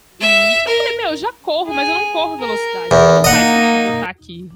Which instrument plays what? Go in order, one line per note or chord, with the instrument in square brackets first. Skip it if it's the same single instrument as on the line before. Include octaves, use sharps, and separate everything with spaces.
[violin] E5
A#4
[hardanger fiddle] G#4 G#5
A#4
[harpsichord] E2
[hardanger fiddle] A#3 D#4 [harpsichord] D#5 F#5